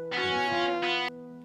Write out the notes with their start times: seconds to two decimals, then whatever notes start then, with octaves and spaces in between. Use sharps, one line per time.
0.13 B3
0.17 C#4 F#4
0.50 F4
0.83 B3